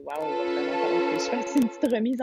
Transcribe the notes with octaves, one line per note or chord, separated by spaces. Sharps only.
C#4 F4 A4 B4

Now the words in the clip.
waouh, il va vraiment falloir que je fasse une petite remise